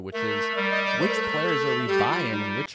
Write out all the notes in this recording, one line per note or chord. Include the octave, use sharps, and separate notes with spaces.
A3 A#4
G3 A#4
D#5
D5
A3 C5
A#4
A4
A#4
A4
G3 G4
F4
G3 D#4